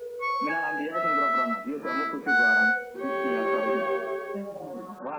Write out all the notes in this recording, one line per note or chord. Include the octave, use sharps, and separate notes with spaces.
C#6
G#5
E5
E4
F#5
G4 C#5